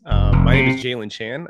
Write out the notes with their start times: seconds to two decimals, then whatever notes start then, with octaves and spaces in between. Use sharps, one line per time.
0.11 F1
0.32 F1
0.53 C3